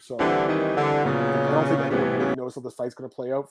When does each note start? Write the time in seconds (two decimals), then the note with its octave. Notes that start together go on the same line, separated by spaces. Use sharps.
0.19 D3 E3 G3 C4 E4 G4
0.48 D#3
0.77 D3
1.05 A#2 C#3 F#3 B3
1.90 A2 C3 E3 G3 B3
2.19 C#3